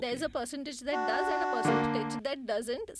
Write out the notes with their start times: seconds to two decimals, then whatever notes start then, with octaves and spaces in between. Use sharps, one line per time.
0.92 D4 F#4
1.65 D3 A#3